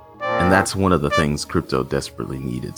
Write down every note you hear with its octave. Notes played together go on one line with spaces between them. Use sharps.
A#2 F3 C4 D5
D5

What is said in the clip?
And that's one of the things crypto desperately needed.